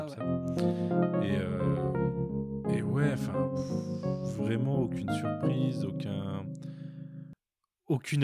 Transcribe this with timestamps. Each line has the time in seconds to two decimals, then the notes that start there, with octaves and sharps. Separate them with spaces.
0.20 F2 C3 F3 C4 D#5
0.56 G#2 F3 A#3
0.91 C3 F3 G#3 D#4 F5
1.02 D#5
1.14 C#5
1.25 C#2 C#3 G#3
1.60 C#2 C#3 F3 C5
1.77 F#4
1.95 C#2 C3 F3 A#4
2.30 C#2 C#3 G#3
2.65 F2 C#3 F3 G#3 G#4
3.00 D#2 C#3 G#3 C4
3.34 F#2 C#3 F#3 C4 C5
3.69 G#2 D#3 F#3 A#3
4.03 C#2 C#3 F#3 C#5
4.39 A#2 G#3 C#4
4.74 C#2 C3 F3 C4
5.08 G#2 D#3 A#3 D#4 F5
5.25 D#5
5.43 C3 D#3 F#3 C4 C#5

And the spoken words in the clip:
comme ça. Et, et ouais, enfin, vraiment aucune surprise, aucun, aucune